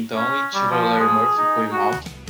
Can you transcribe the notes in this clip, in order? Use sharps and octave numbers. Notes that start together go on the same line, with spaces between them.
C#4
G3
F3
G#4
D#4
F#4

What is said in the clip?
então e tira o Larry Murphy e põe o Malkin.